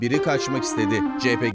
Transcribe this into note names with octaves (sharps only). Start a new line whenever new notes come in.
G4
F4
D#4
D4
C4
D#4